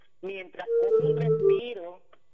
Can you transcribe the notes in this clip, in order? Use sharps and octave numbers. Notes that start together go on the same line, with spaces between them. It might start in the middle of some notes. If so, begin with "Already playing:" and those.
A#4
A4
D#3
A4
G4